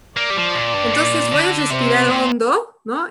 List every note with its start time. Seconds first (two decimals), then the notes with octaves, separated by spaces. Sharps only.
0.17 A#3 D5
0.30 G3
0.37 F3
0.55 A#2
0.74 G2
0.93 A#2
1.31 D3
1.70 C3 C5
2.08 A#2